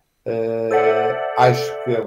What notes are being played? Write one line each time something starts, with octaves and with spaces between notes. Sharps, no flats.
A4 C5 D5 E5 F#5